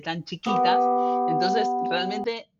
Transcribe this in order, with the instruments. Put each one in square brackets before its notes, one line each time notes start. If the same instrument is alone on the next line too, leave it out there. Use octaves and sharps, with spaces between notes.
[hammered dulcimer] B3 G4